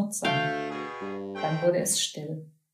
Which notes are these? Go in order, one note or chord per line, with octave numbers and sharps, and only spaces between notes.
D2 A3 F5 G5
B2 G#4
G2
A3 C4 G5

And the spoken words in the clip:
und sangen. Dann wurde es still